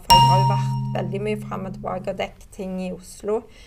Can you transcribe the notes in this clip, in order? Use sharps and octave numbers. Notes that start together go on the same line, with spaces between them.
C3 G#3 A#5